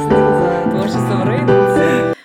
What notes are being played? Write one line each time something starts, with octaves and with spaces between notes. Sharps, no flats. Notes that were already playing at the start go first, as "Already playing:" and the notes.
Already playing: D3 A4
D2 G4 B4
F3
A2
B2
B2
G3 G4 B4
E3 B4 D5